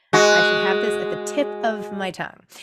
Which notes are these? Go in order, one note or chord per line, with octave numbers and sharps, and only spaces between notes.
G#3 F#4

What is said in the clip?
I should have this at the tip of my tongue.